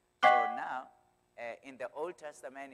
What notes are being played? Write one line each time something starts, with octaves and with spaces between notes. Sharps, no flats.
D#5 F#5 G5 C#6 D6 F#6